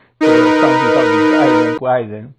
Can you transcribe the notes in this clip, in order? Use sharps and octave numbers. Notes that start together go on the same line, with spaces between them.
D#4 A#4 B4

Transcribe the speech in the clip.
这个上帝到底是爱人不爱人？